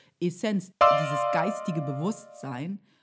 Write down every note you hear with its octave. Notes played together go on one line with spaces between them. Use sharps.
D5 D#5 F5 C6 D6 E6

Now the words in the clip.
Essenz, dieses geistige Bewusstsein.